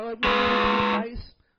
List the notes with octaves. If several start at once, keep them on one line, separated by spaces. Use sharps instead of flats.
G#3 B4